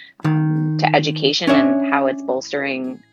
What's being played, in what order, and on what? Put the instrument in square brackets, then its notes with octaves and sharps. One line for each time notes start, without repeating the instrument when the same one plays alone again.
[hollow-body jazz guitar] D#3
C#4 D4 C#5 E5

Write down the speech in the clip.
um, to education and how it's bolstering